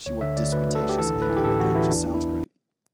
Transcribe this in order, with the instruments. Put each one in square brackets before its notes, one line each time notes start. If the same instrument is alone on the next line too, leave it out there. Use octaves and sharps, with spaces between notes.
[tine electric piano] D2 C#5
D3 E5
D2 D5
D2 B4
D2
A4
D3
G4
E3 A4
A1
B4
E3
G4
A1 A4
E4
A1 F#4
E3 E4
E2 D4
E2
E4